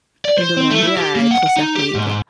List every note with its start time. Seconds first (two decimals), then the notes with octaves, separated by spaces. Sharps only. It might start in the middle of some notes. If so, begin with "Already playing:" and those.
0.25 D5
0.38 C5
0.57 C4
0.71 A3
0.83 E4
0.97 G4
1.16 A#3
1.31 F#5
1.43 F#5
1.57 D#4
1.76 G4
1.95 G#2